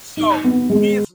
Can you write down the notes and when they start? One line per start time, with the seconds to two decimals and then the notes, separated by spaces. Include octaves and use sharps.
0.17 D#4
0.44 B3
0.70 G#3